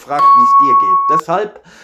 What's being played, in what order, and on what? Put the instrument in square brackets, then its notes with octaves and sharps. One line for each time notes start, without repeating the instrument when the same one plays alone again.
[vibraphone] C#6